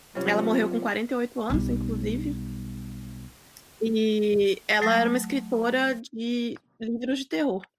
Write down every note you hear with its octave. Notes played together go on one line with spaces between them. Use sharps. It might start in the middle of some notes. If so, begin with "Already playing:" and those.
C3 F#3 G3 C#4 F4
B1 G3
F#3 A3 D#6 A6 A#6